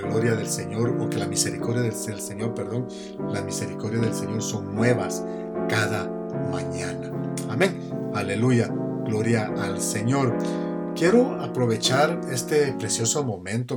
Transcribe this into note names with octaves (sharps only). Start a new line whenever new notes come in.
D3 F3 A#3 D4 F4
D3 F3 A#3 D4 F4
G3 A#3 D#4 F#4
G3 A#3 D#4 F#4
D3 G3 B3 E4
D3 G3 B3 E4
F3 A3 C#4 F#4
F3 A3 C#4 F#4
C#3 F3 A3 C4
C#3 F3 A3 C4
C3 D#3 F#3 A3 C4
C3 D#3 F#3 A3 C4
F3 G#3 B3 D4
F3 G#3 B3 D4
F3 A#3 D#4 F#4
F3 A#3 D#4 F#4
A2 F#3 A#3 C#4